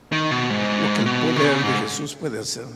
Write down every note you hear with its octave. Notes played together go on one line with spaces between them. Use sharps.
D#3
B2
G#2
B2
D#3
C#3
G#2